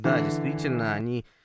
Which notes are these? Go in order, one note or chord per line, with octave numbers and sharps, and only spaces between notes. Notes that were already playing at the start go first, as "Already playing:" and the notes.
D3 E3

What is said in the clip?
Да, действительно, они